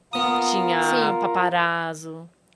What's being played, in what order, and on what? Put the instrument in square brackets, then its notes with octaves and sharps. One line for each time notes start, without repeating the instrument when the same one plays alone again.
[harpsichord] B3 D#6 [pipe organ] F4 A#4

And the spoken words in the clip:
tinha Sim. paparazzo.